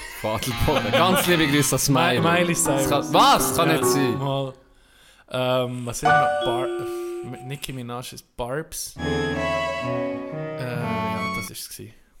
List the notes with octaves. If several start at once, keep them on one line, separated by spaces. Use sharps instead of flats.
A#2
E2
C3
E3 G3 C4 C#5
D#3 B3 D4
D4 F5
C3
B2 F#3 C#4 F#4
D5 F#5 D6 F#6
F4
E2 D3 C4 G#4 A4 G#6
C#5 E5 B5
B2 C#4
D#3
F#2 A3
C#6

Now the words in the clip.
Von Adelboden. Ganz liebe Grüße an Smiley. Mi- Miley Das Cyrus. kann, was? Kann Ja, nicht sein. Mal. Ähm, was haben wir noch? Bar Nicki Minaj ist Barbs. Äh, ja, das war es.